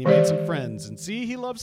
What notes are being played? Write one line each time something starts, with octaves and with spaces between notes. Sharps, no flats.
D#3 E3 G#3 G4 C#5 D5